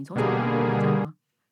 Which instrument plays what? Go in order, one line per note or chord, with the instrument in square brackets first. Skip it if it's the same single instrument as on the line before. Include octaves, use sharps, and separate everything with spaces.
[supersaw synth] B2 D3 G3 A#3 G#4